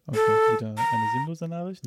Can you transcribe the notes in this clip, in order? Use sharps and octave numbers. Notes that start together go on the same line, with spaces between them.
A4
A#5